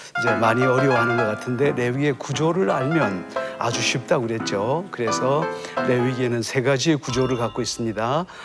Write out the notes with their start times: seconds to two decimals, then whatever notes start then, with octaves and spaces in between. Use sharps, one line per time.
0.15 F5
0.26 B2 B3 F4 E5 G#5
0.43 D5 F5
0.61 D5 F5
0.78 C5 E5
0.91 G#5
0.95 B2 B3 F4 D5 F5
1.09 F5
1.18 E5 G#5
1.64 F2 D3 F3
2.33 F2 D3 F3
2.70 D5
2.80 E5
2.91 F5
3.01 A2 G#3 C4 E4 E5 G#5
3.36 C5 E5
3.71 A2 G#3 C4 E4
4.40 C3 E3 B3
5.07 C3 E3 B3 B4 D5
5.42 A4 C5
5.76 E2 B2 B3 E4 C5 E5
5.99 G#4